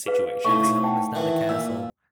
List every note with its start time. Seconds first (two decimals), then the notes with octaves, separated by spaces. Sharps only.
0.06 G#4 B4 F5
0.45 A2 D#4 F5 C#6
0.83 F#5 G5 A5
1.15 D#3 E3
1.49 A#2 F5 E6